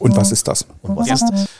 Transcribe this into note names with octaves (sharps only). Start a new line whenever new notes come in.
G3
G3
A#3
C4
A#3
G3